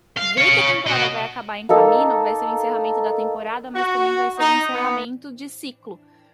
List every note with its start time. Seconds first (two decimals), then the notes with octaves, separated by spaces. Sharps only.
0.17 F5
0.37 C#5 F5
0.86 F#4 D#5
1.69 A#3 D#4 A4 A#4
3.75 F#4
4.39 D#4
4.74 B3